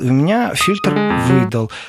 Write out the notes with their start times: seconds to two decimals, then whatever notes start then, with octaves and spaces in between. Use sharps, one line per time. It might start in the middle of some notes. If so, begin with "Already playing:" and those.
0.61 D#6
0.84 D3
0.96 G#3
1.10 F2
1.30 F#3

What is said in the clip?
и у меня фильтр выдал.